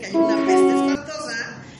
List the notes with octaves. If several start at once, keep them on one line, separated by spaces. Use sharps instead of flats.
C#4 E4
F#4